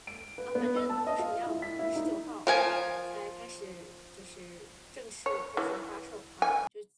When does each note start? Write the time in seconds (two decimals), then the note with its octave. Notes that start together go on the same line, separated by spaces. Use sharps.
0.07 D7
0.38 B4
0.55 B3
0.76 E6
0.90 A5
1.07 D#5
1.19 F4
1.46 E4
1.62 B6
1.79 E4
1.96 D#4
2.47 F3 A#4 G#5
5.26 C#5
5.57 E3
6.42 G#5